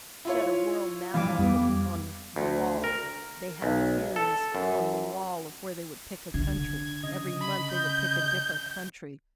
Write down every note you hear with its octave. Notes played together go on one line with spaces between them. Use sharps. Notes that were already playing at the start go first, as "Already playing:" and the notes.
E4 F4 C#5
G2 E3 F5 D6
F2 G3 B3
D2
A#4
B1
A4
F#2
D3 G#6
C#3 D#5
B5
G6